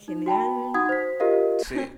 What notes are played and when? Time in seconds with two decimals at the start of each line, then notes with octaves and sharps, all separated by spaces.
0.08 D#4
0.26 F#4 G5 A5 B5
0.74 D#4 F#4 F#5 D#6 G#6
0.89 C5 B6
1.20 F4 G4 A#4 D#5 F5